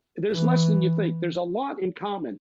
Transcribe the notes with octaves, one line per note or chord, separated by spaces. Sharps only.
E3